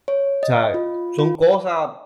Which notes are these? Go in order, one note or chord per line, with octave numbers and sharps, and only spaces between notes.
C#5
D#5
F4
F4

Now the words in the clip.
O sea, son cosas.